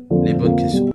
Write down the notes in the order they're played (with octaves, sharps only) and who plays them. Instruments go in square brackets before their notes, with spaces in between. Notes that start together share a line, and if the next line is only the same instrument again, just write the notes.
[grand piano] F2 D3 F3 A#3
F2 D3 F3 A#3
B2 G3